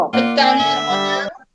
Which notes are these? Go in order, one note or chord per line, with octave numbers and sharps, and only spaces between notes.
A#3 F4 D5 F#5
D4 G#5
D3 B3 E5
G3